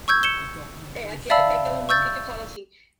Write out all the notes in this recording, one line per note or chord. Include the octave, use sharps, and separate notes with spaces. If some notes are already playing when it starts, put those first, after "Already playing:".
C#6 E6 G6 G#6
C#7 E7 G7
D5 E5 F5 A5 B5 E6
C#6 E6 G6 A6